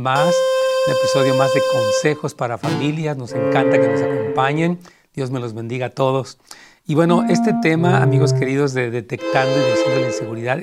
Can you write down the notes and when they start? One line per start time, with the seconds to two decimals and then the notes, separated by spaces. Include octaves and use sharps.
0.15 C5
2.63 D3 E3
3.29 C#3 A4 C5
7.07 A#3
7.75 C3
9.20 E4 G#4 A4 C5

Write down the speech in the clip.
más, un episodio más de consejos para familias. Nos encanta que nos acompañen. Dios me los bendiga a todos. Y bueno, este tema, amigos queridos, de detectando y venciendo la inseguridad